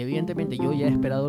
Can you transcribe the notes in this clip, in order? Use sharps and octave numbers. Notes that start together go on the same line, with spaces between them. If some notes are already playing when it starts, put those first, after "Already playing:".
F3 G#3
C2
G3
C4
F3
A#2
C3 G#3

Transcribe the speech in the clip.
evidentemente yo ya he esperado